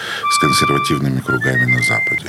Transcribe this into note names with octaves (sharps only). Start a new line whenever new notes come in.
D6
F6
A6
A#6
C7
A#6
C7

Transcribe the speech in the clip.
с консервативными кругами на Западе.